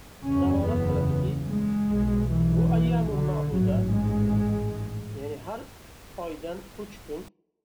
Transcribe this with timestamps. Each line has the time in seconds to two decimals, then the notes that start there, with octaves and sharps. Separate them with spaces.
0.24 F#1 E2 C#3 C#4
0.65 B3
1.47 G#3
1.88 B1 B2
2.29 E3
3.11 D3
3.51 A1 G#2 F#3
3.92 G#3